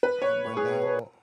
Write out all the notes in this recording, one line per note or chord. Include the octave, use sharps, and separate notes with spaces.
B4
C#5
G#4